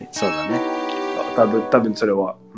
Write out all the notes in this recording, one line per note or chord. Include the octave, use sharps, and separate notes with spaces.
D#4 G#5 C#6 E6
B3 E4 G4 B4 C#5